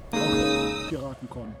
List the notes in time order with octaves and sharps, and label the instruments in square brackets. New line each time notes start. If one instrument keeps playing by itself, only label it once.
[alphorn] C#3 [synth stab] G#3 A#3 [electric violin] D#4 [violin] D#6 E6